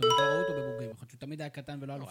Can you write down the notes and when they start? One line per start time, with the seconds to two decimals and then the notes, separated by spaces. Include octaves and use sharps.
0.03 A4
0.10 B5
0.18 C#5